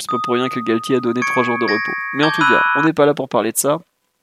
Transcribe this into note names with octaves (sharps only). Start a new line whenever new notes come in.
D#6
C#6 G#6 C#7 D7
G#6 A#6 D7
A5 D6 G6 G#6 G7
B5 E6 F#6 D#7